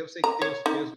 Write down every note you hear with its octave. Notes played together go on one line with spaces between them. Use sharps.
A#5
C#5
D#4